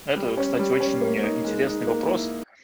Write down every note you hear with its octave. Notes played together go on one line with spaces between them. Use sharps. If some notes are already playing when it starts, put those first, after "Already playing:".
G3
C#4
G3
C#4
A#3
D#4
G#3
D#4
A#3
E4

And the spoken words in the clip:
Это, кстати, очень интересный вопрос,